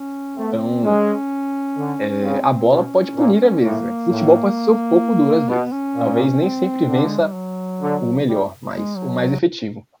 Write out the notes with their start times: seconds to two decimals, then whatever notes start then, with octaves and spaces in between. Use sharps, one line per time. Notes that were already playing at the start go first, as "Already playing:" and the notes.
Already playing: C#4
0.37 A3 C4
0.47 B3
0.55 C4
0.84 G#3 C#4
1.77 D3
2.09 C#4
2.22 C#3 C4
2.69 B2 C#4
3.15 A#2
3.62 A2 A#3
4.09 A2
5.48 B2 B3
5.72 C#4
5.95 A#2
6.41 C4
6.87 D3
7.06 G#3
7.20 G3
7.34 F#3
7.81 D3
8.26 G3
8.73 G#3
8.97 F#3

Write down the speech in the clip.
Então, é, a bola pode punir às vezes. O futebol pode ser um pouco duro às vezes. Talvez nem sempre vença o melhor, mas o mais efetivo.